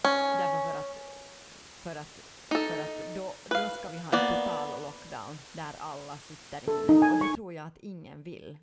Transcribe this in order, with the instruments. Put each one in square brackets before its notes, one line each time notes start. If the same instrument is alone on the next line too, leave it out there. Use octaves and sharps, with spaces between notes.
[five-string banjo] C#4
D#4 A4
B4 F5
A#3 B3 D5
[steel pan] A4
D#4
G#5
C#6